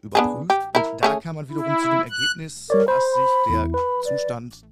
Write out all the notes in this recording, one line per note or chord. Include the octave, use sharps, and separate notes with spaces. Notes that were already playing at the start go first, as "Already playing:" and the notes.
B3 D4 G#4
G4
E4 A#4
A3 C#4 G#4
E4
F#6
G3 A#4 C#5 D5
C5 B5
B5
E2 E4
B4 B5
D5